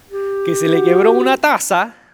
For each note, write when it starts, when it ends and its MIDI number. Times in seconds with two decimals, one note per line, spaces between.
0.11 1.33 67
0.74 1.34 66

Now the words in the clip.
que se le quebró una taza,